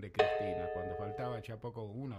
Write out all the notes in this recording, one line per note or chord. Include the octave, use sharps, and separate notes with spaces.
G#4 A4 D#5 F#5